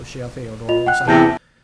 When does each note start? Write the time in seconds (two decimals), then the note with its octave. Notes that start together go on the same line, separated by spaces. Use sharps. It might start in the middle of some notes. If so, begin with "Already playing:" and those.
0.69 F4 D#5 F7
0.86 F#5 G5 F#6
1.07 E2 C3 A5 G6 A#6